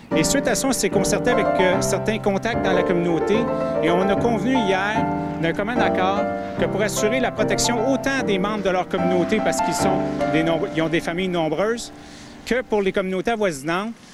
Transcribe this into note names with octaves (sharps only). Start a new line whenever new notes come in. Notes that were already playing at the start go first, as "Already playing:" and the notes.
F2 D3 G3 A#3 D4 A#4 D5
E2 D3 G3 A#3 D4
F5
C5 E5
D5 F5
F5 A5
C3 G3 C4 E5 G5
D2 D3 A3 D5 F5
A#4 D5
A4 C5
F4
G4
F4 A4
E2 D3 A3 C4 A4 C5
C5 E5
C5 E5
A#4 D5
A4 C5
E5 G5
D2 D3 G3 D4
F5 A5
E2 D3 G3 F5 A5
G2 F3 A#3 D4 E5 G5
D5 F5
C3 E3 G3 C4
C5 E5
C3 E3 A3 C4 A#4 D5
D5 F5
F5 A5
E5 G5
F2 E3 A#3 D4
G2 F3 C4 E5 G5
E5 G5
F5 A5
D2 D3 G3 C4 E5 G5
D5 F5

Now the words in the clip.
Et suite à ça, on s'est concerté avec euh, certains contacts dans la communauté et on a convenu hier d'un commun accord que pour assurer la protection autant des membres de leur communauté parce qu'ils sont ils ont des familles nombreuses, que pour les communautés avoisinantes,